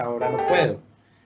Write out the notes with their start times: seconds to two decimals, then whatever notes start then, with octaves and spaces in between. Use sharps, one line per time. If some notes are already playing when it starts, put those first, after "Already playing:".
0.21 A4
0.38 G4
0.48 G#4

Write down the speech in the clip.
ahora no puedo.